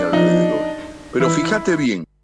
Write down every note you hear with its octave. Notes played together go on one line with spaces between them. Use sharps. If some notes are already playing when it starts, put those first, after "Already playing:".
Already playing: D4
F3 D#4
E3 E4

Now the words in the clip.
alrededor. Pero fíjate bien,